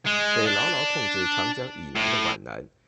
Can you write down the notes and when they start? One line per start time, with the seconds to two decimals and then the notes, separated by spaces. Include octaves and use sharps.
0.06 G#3
0.45 D4
1.95 A2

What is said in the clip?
得牢牢控制长江以南的皖南，